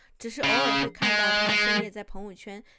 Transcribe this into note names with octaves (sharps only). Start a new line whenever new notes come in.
C#3
G#3
G#3